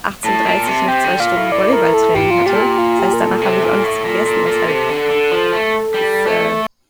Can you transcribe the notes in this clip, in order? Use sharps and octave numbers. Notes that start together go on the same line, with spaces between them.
A2 A5
A#2
C3
C3 G5
D3
A#2 F5
A2
D5
A#4
A4
A#2 G4
F4
A#2 G4
A4
G4
F4
G4
A#4
A4
C3
A#2
A2
A#2
A#2
A#2
C3 A4
D3
D3
F3
A3
G3
A3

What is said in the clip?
18.30 Uhr noch zwei Stunden Volleyballtraining hatte. Das heißt, danach habe ich auch nichts gegessen, was halt, das äh,